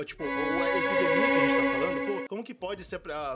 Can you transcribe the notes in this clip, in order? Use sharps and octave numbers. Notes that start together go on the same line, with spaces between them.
C#4 B4 C#5